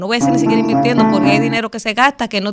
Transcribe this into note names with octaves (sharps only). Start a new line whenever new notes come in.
C#3 D4
E4
D4
A3 E4
D4
E4
C#3 D4
E4
D4
A3 E4
D4
C#3